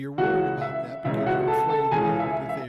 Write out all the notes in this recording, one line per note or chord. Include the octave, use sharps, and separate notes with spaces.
C#2 C#3 E3 F#4 F#5
E5
C#2 C#3 E3 E5
F#4 F#5
A4 A5
A4 A5
C#2 C#3 E3 G#4 G#5
E5
E5